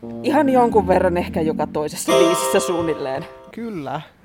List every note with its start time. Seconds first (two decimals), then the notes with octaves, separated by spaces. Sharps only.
0.02 A#2
0.46 A1 G6
0.70 E2 G3 A3
1.27 F#1
2.08 E4 G4 A#4 C5 D#5 D6